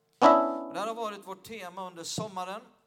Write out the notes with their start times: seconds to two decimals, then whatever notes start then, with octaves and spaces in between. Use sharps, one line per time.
0.22 B3 C#4 D4 E4 D#5 E5